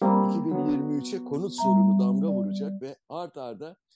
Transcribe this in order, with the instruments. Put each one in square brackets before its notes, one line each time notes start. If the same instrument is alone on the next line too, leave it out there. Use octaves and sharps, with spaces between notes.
[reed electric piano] G3 A#3 C4 [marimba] G5 A#5 B5
[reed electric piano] F#3 B3
[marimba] G3 E5 A#5
D5